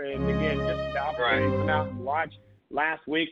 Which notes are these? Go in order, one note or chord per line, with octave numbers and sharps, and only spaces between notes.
C#2 C#3 F3 G#3 C#4 D#5
G#1 G2 G3 C4 C5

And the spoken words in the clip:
And again, just the opportunity to come out and watch last week.